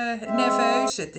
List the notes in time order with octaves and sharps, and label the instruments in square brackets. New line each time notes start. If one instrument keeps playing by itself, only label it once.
[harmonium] G#3 C4 E5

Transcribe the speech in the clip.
nerveus.